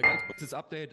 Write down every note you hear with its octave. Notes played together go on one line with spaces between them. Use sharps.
C7